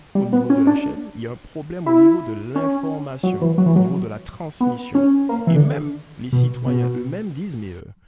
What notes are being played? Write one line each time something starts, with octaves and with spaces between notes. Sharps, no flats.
G3
B3
C#4
D4
E4
C#4
F#3
E3
F#3
E3
F#3
B3
C#4
A#3
E3
D3
B2
B2